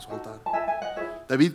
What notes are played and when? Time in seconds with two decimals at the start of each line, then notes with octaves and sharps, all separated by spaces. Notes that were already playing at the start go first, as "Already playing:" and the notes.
Already playing: F#5
0.09 D#4 F#4 A4
0.46 A5
0.53 E4 A4 E5 G#5
0.68 E5 G#5
0.82 D#5 F#5
0.96 G#4 C#5 E5
1.01 E4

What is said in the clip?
su altar. David